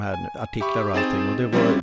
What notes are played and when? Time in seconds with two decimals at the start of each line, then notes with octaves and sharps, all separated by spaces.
0.14 G#5
0.61 G4 E5 B5 C#6
0.94 C4 D#4 G#4 G5 A6 E7
1.52 F3 G3 C4 C#4 E4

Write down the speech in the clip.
här artiklar och allting och det var